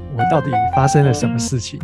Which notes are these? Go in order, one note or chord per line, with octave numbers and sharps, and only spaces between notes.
F#5
C5
F#5
G5
D3
A#3